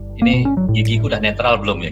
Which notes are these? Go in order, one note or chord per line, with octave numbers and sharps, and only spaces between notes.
A#3
B2
C#4
F#3
A2